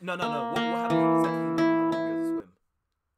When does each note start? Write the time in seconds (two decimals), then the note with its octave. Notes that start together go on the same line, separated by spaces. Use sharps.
0.22 A#3
0.56 A#3
0.90 E3
1.24 E4
1.58 E4
1.92 E4